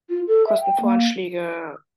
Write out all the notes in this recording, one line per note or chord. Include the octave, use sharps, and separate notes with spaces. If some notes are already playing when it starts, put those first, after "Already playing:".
F4
A4
E5
G5
A#3